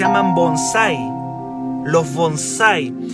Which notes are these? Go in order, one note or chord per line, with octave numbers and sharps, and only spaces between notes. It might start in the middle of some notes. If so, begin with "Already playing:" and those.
F5 F#5 A5 A#5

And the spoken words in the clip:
llaman bonsai, los bonsai,